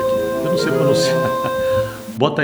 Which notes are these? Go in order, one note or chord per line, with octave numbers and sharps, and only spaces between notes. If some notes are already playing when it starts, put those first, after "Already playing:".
Already playing: C5
E2
C3 E3
E2 C5
A#4
C3 E3
G#4
E2 C5
C3 E3